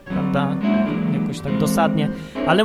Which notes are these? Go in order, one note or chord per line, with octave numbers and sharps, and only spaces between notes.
F#3 G3 B3 C4
G#3 A#3 C#4 D4 E4 F#4
E3 F#3 G#3 A#3 D4
D#2 E3 G3 G#3 C4
C4 D4 E4 G#4 A#4 C#5